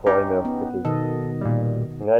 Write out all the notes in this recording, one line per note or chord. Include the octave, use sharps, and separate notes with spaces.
C#4 D#4 G4
B3
B2 D#3 A4 D#5
A#2 G3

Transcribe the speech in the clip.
for ei mørketid. Nei,